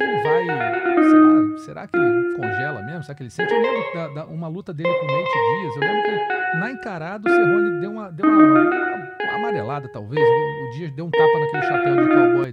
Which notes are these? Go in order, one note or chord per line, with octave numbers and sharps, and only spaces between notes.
G#4
A#4
F#4
F4
F#4
F4
D#4
F4
F#4
G#4
A#4
C5
C#5
C5
C5
C5
A#4
G#4
G#4
F#4
F4
D#4
D#4
F4
F#4
G#4
A#4
A#4
F#4
F4
F4
F4
D#4
F4